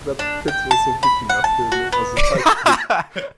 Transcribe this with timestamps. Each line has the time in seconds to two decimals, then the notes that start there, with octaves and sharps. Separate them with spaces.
0.19 D4
0.48 G5
0.71 A5
1.03 B5
1.29 F#5
1.44 A5
1.72 F#4
1.93 B3
2.17 D5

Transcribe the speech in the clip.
gerade, kennst du aus so Wikinger-Filmen, aus so Zeichentrick,